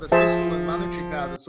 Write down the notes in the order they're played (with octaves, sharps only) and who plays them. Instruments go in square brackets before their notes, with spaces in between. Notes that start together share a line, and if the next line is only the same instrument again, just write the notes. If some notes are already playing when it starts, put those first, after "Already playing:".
[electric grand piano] F3 [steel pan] G#4 C5 E5 A5